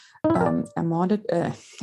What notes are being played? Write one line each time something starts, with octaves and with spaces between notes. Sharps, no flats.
D#4
E4
E5
A#4
D5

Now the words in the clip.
ähm, ermordet, äh,